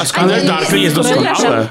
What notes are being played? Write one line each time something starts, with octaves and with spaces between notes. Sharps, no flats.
E3 F#3
E3 A#3 D4
A#3 C#4 G#4 A#4 D5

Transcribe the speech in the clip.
A Scanner A nie, Darkly jest Przepraszam, doskonałe.